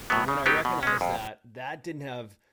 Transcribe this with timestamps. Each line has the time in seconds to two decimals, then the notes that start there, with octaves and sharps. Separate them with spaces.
0.10 A2 F#3 B3
0.28 C#3
0.46 F#3 B3 D#4 G4
0.65 B2
0.83 G#3 C#4
1.01 F2